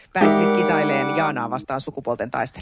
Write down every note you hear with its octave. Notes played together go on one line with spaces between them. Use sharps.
G3 G#3 D#4 G4 A#4 E5 F#5 D6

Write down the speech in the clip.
Pääsisit kisaileen Jaanaa vastaan sukupuolten